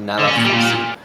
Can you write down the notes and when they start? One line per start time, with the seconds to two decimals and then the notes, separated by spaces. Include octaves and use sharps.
0.19 D3
0.28 C#4
0.36 A#2
0.44 G3
0.53 A#2